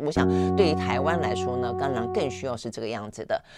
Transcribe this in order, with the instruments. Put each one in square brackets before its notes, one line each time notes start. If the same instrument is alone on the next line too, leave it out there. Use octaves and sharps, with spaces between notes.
[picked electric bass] F#2 [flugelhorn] F#4